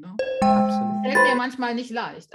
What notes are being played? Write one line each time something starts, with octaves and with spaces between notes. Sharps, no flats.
C5
G#3 G5
B4 C5 A6